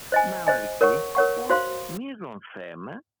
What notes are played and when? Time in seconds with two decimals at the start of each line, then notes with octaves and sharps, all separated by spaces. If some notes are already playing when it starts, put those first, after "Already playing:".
0.12 C5 D#5 G#5
0.47 C5 D#5 G#5
0.81 A#4 C#5 F#5 C#6
1.15 A#4 C#5 F#5 C#6
1.50 F#4 C5 F5 C6